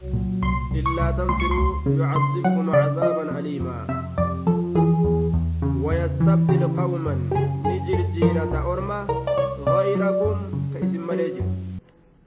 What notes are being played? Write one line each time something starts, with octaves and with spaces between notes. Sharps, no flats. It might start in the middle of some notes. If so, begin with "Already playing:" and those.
Already playing: C2 F#3
A#2
C2 C6
C2
C#6
C2
D2 C6
C#6
C6
D2
C#3
C#3 C6
F#3 F#5
C#3 D5
F3 D#5
C3
F2
C3 E5
F2 D5
F3 A4
E3 G#4
E2
E2
C#3
E2
E3
C#3 G4
C#3
F#2
G4
C#3 G#4
F#2 G#4
F#2 A4
F3 A#4
C2
C2
C2 A#4
D5
C2 C#5
C3 D5
F#3
F#2
C#3
F#3
F#3
F#2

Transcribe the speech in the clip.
illaa tanfiruu yucazibkum cazaaban aliimaa ويستبدل قوما نجر جيرة أرمى غيركم كاسم مليجر.